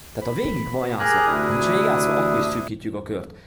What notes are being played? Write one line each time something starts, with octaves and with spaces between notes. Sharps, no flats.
B5
G4 G#4 A#4 G#5 A#5 F#6
D2 C3 D4 E4 D#6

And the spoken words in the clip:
Tehát a végig van játszva, nincs végigjátszva, akkor is szűkítjük a kört.